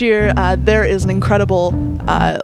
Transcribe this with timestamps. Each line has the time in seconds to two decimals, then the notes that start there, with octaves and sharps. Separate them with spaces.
0.20 C#2 C3 B3
1.00 F2 B2 D3
1.69 E1 A#1 C#4 D4
2.02 A1